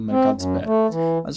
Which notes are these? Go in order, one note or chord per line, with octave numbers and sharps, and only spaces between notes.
C4
F#2
A3
E3